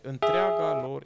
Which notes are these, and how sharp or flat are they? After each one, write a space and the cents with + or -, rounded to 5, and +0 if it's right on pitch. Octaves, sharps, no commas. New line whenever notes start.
G#4 +0 E5 +0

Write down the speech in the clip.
întreaga lor